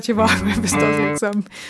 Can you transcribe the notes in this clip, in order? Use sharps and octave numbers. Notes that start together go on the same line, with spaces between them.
F#2
D3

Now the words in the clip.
Chivago är förstås liksom,